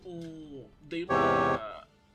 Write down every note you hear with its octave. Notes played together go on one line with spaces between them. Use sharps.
E2 G#2 C3 G4 C#5